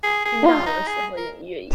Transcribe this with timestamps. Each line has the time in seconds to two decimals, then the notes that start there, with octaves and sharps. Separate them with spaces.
0.03 G#4
0.25 G#4
0.45 F4
0.66 D#4
0.87 G#4
1.17 A#4